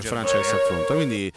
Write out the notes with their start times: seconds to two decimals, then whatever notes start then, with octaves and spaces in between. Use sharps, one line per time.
0.25 A#4 C#5